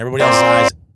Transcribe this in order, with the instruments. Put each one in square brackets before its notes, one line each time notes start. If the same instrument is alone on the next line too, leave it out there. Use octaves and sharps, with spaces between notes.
[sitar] A#2 [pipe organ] C4